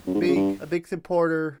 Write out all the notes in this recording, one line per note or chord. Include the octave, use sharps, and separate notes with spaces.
F#2
G#2
G2
C#3
G2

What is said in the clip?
big, a big supporter.